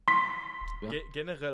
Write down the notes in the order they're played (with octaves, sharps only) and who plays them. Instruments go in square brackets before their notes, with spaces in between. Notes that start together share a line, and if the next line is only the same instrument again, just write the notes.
[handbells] C6 B6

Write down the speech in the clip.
Ja. generell